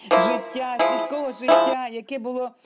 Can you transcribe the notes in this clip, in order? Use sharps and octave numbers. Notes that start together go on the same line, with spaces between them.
F3 A#3 E4
F3 G#3 E4
F3 G#3 E4